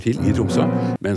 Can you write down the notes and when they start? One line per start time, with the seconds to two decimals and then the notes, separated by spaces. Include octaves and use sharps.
0.15 E2 G2 C3
0.48 A#2 C#3 F3 F#3 B3 C4